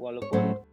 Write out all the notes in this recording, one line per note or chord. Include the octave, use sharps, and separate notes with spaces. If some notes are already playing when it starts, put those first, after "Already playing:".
C#5
A2 F#3 A3 C#4 C5